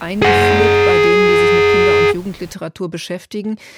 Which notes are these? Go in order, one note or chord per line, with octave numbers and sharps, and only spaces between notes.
G#4 F#5